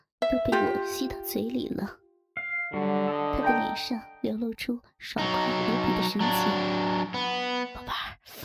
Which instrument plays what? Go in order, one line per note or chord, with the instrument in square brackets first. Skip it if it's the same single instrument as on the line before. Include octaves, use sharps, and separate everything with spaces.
[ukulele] E5
F4 G4
[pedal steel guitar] F5
[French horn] D3 [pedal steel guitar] F#3 G3 F#4
[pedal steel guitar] A4 D#5
[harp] G5 A#5 G6
[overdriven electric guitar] F#3 D#4
F#3 D4
B3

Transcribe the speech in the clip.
都被我吸到嘴里了。他的脸上流露出爽快无比的神情。宝贝儿，